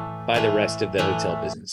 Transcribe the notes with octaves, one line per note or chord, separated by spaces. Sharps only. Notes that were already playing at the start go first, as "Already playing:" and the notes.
Already playing: A2 E3 A3
A2 E3 A3
A2 E3 A3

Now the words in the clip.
by the rest of the hotel business.